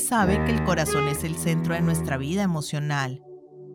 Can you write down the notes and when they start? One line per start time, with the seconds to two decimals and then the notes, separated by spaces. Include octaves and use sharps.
0.21 D#2
0.86 G#4
1.17 E2